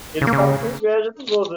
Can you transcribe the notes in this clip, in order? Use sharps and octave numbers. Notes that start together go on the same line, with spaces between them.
C#3
A#3
C#3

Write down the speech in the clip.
Eles estavam com inveja dos outros.